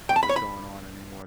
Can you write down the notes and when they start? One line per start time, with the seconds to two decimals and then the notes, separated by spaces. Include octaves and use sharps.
0.09 G5
0.16 A5
0.23 B5
0.29 C#5
0.36 B5